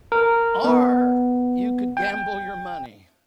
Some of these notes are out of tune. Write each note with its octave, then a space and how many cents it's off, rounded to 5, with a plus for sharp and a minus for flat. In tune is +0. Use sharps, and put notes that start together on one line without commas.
A#4 -10
B3 +5
G5 +20